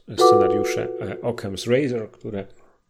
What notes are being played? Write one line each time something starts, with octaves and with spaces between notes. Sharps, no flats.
F4 F#4 A4 B4 F#5 D6